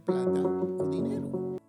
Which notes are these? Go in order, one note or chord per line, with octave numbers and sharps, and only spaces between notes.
F#3
F#2
F#3
F#3
F#2
F#1
F#1
F#3